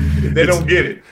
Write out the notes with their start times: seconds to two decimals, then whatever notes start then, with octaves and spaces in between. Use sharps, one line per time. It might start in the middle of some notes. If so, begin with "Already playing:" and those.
Already playing: D#2 C#3 G#3